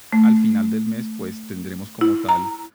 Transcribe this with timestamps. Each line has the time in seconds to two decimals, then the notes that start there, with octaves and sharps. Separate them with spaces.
0.13 A3
2.01 E4
2.29 A#5